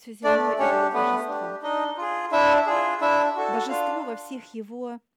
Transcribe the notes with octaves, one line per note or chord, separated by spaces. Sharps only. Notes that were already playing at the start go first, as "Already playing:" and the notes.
A3 D4 D5
C#4 D4 G4 C#5
A3 B3 B4
D4 G4
D4 D#4 D#5
F4 G#4
D4 E4 E5
F4 G#4
D4 E4 E5
F#4 A4
D4 F4 F5